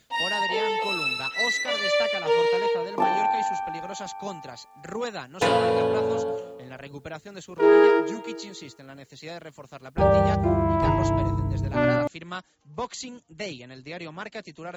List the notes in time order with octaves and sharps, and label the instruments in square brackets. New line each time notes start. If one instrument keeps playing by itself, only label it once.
[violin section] A#5
A4
E6
B6
D5
A#4
[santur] G5 A5 D6
[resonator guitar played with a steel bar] F#2 A#2 B4 [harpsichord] C#3 F3 [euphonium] A4
[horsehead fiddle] E4 [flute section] G#4 [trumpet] A#4
[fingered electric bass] D2 G2 E3 [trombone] G4 [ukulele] A#4 D5
[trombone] E4 [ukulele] F4
[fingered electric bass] G1 C2 D#3 [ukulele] G#4 A#5
[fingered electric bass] B2 [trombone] D4